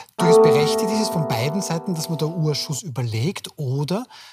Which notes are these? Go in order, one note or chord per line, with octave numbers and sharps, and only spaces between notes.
A3 B3 G4 A#4